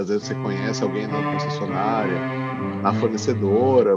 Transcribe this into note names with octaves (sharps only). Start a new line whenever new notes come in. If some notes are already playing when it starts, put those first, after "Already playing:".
C3
D3
C#3
C3
G2
A2
G#2
G2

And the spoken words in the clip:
às vezes você conhece alguém na concessionária, na fornecedora,